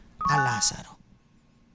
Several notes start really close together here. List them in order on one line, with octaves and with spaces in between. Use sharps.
D#6 C#6 A6 G#5 F#6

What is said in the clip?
a Lázaro.